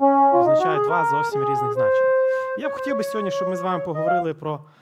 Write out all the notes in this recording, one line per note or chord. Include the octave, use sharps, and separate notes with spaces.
C#4
F4
D#4
F#4
G#4
A#4
G#4
C5
C#5
C5
C#5
D#5
F5